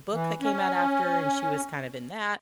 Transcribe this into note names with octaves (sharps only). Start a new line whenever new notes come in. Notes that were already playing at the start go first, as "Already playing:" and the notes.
E3
C#4